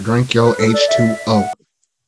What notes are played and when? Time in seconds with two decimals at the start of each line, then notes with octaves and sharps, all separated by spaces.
0.43 B4
0.57 A4
0.73 D5
0.88 E5
1.32 F#5